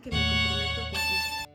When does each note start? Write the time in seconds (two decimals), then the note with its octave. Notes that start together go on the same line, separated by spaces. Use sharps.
0.12 D#2 A2 C#5 F#5
0.93 A5 A6